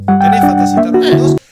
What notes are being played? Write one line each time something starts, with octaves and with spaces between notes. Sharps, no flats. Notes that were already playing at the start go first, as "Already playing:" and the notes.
Already playing: G2
G3 F#5
G5
F#5
D4
A#3 E5
F#4
D3 E4